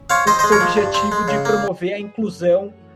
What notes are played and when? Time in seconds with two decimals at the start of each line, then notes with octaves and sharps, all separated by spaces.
0.10 C4 C#5 F5
0.27 C4 C5 D#5
0.39 G#3 C5 D#5
0.52 A#4 C#5
0.60 F3
0.77 G2
0.94 C4
1.12 G#3
1.28 C#3
1.45 A#3